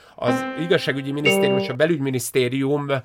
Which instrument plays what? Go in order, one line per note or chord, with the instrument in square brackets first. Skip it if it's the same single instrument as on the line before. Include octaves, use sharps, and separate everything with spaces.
[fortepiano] C4
[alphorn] G3 [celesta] A#4 C#7 F7